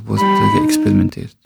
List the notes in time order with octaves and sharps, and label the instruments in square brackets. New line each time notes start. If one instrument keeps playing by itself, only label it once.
[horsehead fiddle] G3 B5
D#4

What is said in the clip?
wordt eh, geëxperimenteerd.